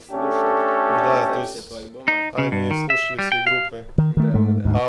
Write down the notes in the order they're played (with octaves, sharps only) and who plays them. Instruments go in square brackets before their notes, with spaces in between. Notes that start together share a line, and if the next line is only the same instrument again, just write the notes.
[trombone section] A3 C#4 D4 G4 A4
[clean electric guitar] D#4
C#3
G2
D#3
E5
G3
G5
F5
[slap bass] D#3
D#3 A3
G#2 A3
D2 G#2